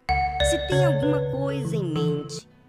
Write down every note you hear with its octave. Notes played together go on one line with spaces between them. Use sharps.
C#2 F#5
C#2 D5
C#3 C#5
C#3 B4
C#3
A4
E3
E3 A4